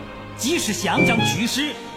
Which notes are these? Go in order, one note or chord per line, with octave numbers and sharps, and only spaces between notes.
C2 F3 G3 D7
A2 C#3 G#5